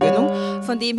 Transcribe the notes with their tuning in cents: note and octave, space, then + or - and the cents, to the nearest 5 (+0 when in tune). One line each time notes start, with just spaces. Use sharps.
G3 +30 C#5 -5 F#5 -35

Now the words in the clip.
Gönnung. Von dem